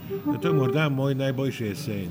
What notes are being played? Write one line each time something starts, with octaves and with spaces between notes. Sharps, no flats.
G4
D4
G4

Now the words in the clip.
Ja, to je morda moj najboljši esej.